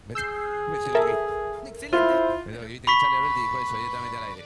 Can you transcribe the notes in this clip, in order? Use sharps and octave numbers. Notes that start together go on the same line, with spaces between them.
G#4 E6 G6 C7
A4 A#4 E5
E4 F4 C5
B5 C#6 B6